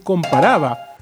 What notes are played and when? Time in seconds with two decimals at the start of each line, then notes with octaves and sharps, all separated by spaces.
0.23 F5
0.33 G#5
0.42 F5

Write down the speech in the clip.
comparaba